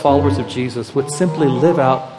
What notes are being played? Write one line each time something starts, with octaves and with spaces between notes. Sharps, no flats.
F#2
G2
D3
D3
D#3
E3
F3
E3
F3